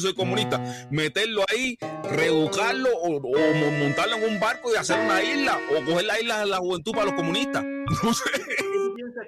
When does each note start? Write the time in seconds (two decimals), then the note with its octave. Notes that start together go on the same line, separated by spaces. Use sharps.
0.18 B2
1.82 D#3
2.04 G3
2.22 A#4
2.46 G3
3.36 D#4 B4 D5 E5
4.89 E4 F#4 A#4 E5 A5
6.94 C#4
7.88 D6
8.61 G4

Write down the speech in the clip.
soy comunista, meterlo ahí, reeducarlo o, o mo- montarlo en un barco y hacer una isla, o coger la isla de la juventud para los comunistas. No sé. ¿Qué tú piensas?